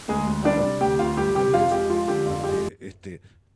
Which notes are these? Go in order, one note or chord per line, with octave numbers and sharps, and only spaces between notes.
D2 G#3 G#4
D2
G3 D4 D5
C3
D2 G4 G5
D2 F4 F5
G3 G4 G5
C3 G4 G5
F2 F4 F5
G#3 G4
F3 F4
D3 G4
F2 F4
G#3 G4